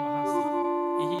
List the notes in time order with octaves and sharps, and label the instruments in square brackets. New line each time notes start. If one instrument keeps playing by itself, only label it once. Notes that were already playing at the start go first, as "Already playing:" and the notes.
Already playing: [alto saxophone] D4
[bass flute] G4
F4
D#4
F4
[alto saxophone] D4